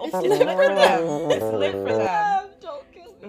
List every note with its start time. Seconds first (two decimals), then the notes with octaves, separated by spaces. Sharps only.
0.13 F#3
0.21 E3
0.29 D3
0.45 F#3
0.61 G3
0.77 F#3
0.93 E3
1.08 D3
1.18 E3
1.24 D3
1.33 G2
1.40 A2
1.52 A2
1.57 G2
1.72 G2
1.89 A2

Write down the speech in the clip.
It's It's, lit, for them. It's lit for them, Don't kill me.